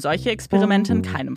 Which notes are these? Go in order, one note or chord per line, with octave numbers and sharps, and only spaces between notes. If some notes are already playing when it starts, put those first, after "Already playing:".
C2
G3
F#2